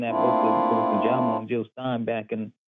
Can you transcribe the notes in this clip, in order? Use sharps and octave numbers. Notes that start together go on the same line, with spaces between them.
A3 A#3 C4 D4 E4 F4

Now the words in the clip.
that both the both the Jamo and Jill Stein back in